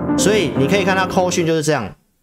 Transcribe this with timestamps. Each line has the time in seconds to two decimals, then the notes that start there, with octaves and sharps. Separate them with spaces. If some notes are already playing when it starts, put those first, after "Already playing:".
Already playing: F1 D#2 D3 F3
0.09 D4
0.18 C4
0.55 G2 F3 C4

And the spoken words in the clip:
所以你可以看到扣讯就是这样，